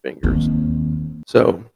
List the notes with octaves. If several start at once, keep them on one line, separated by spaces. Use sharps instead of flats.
D#2 C4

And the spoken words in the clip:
fingers. So